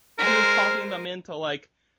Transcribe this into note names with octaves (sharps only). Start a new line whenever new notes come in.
G#3 A#4 C5